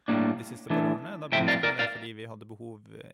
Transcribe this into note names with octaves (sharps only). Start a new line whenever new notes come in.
A2 G3 A#3 D4
E3 A3 D4
A2 F3 C4 E5 G5
D5 F5
A#4 D5
D5 F5